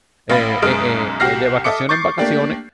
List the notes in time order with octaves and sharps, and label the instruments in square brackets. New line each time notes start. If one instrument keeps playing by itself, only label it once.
[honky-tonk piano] A1 F5 B5 A6
B1 F#2 G#3 D#6 F6 D7
C2 F#4 G4 F6 A#6 C7
A4 D#5 E5 D6 C#7
C#6 D6 G6 A6 C7
A3 A#3 D4 G4